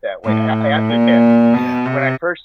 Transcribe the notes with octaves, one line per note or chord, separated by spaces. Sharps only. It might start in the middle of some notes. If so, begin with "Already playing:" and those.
A2
A#2
B2
C3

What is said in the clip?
that way. I, I have to admit. Yeah. When I first